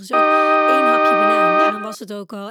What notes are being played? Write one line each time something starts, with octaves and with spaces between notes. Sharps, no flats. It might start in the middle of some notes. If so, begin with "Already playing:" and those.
D#4 G4 D#5